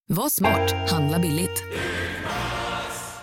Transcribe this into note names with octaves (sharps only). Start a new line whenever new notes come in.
F#2 E4 A#4 C5 F5 G5